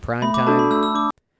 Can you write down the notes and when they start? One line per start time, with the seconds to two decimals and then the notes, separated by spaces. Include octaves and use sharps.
0.22 A3 B5
0.34 D6
0.47 D4 F#4 A4 A5
0.59 B5
0.71 A3 E6
0.83 E6
0.95 D4 D6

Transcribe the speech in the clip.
prime time.